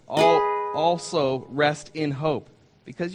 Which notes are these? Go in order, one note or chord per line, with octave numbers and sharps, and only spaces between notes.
G#4 B4 D#5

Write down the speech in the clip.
all also rest in hope, because